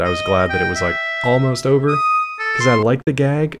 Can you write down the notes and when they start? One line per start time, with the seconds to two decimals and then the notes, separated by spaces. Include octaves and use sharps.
0.05 D#5
0.50 G5
0.76 E5
1.88 D#6
2.39 A4
2.60 C6